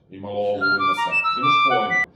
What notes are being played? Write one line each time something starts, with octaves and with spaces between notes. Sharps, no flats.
F6
D6
A#5
E7
E6
D6
F#5
B6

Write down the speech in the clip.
Ima lovu, da. ima sve. Nemaš pojma.